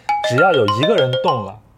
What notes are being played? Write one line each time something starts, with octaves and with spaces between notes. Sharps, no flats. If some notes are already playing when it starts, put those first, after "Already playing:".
G#5
D#5
F6
C5
C6
D#5
C5
C5
C6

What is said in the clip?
只要有一个人动了，